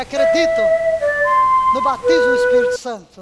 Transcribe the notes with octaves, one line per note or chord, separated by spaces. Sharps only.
E5
D5
C6
B4